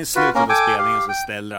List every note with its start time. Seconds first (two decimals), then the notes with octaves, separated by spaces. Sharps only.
0.16 F4 F#4 B4
0.35 A#3 C#4 A#4
0.49 A4 G5 G#5 D6
0.78 G4 F5
1.09 G5